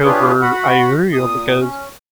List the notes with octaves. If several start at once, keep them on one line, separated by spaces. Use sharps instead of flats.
D4 F4 G4 G#4 B4 C#5
F#4 F#5 B5
A#2 D#6
C#4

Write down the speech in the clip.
over Iurio because